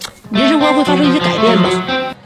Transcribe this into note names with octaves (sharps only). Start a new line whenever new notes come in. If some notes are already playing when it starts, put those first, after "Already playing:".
A3
C4
F#3
F3
F3
A3
F#3
F3
F#3
C4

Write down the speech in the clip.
人生观会发生一些改变吧。